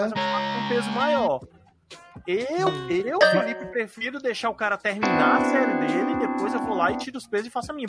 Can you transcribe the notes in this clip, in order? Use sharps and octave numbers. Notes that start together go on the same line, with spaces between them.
G#3 C#5 A#5
A#3 A#5
F#4
F#3 D5 D#5 G6
B3 C4 D4 E4 F#4